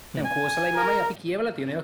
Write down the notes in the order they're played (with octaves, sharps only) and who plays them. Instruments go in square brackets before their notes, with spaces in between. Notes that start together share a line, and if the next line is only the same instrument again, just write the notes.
[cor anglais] G#5
[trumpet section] A#4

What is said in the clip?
දැන් කෝසලයි මයි අපි කියවල තියෙනව.